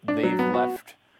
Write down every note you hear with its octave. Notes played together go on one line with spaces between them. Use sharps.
D4
F#3
B3
F#4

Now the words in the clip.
They've left,